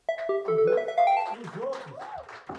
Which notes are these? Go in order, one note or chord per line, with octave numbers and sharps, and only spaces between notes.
E5
G4
A4
A4
B4
E5
E5
F5
G5
A5